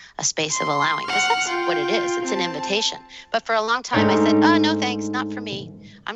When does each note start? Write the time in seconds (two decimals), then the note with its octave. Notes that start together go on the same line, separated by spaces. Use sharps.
0.50 C6
1.06 F#5 F6
1.48 F4 G5
2.23 C4 A5
3.93 G#2 A3 D4 D#4 C#5 G5